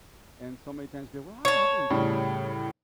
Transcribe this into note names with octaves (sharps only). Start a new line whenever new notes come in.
C#5 A5
A2 C#3 G3